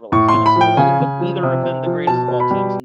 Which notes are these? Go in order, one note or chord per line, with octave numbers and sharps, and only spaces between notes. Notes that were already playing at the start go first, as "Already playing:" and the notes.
A2 C#6
C6
A2
B5
F3 G5
C#3 G#5
C#3
F3
C3
C3
F3
B2 A5
B2
B5
G3